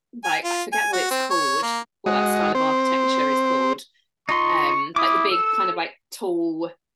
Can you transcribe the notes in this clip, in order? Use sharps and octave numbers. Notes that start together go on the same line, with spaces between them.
G#5
F4
G#5
F#4
C4
C#5
A#3
G#3 F#4 D#5
C4 C5
D#4 F4 C6 C#6
E4 D6 D#6
A4 E6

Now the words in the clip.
like i forget what it's called what that style of architecture is called. Um like the big kind of like tall